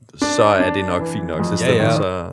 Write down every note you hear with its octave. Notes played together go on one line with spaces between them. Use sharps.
D4
D4
E3
F2
D#3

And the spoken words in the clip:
så er det nok fint nok. Så ja, ja. Så...